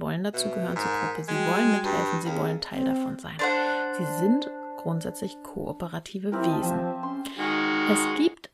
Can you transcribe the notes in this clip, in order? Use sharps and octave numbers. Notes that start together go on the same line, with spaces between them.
B2 E5
G#2 A#4 F#5
G3 G#3 F#4 G5
G2
D#2 C4 G#4
C4
D4 C5 F#5
C4 E4 G4 A#4
D#5 A5
F3 C4 C5 E5
C#4 C6
D#3 G#3 F#4